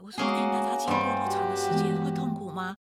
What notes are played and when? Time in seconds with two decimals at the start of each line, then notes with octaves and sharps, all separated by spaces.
0.18 G#3 A#3 B3 C#4 F#4 G#4
0.88 G2 G3 C4 F#5 G#5 C6
1.28 F#4 G4
1.71 E3 G#3 B3